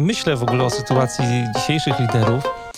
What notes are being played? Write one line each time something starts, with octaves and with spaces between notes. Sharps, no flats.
C4
F#4 D#5
F#3
G#3
G#5
C4
A#3
C#4 F#5
C4 F#5
C#4 F5
F4
C5
A#4 C#5
C5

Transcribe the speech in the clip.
myślę w ogóle o sytuacji dzisiejszych liderów,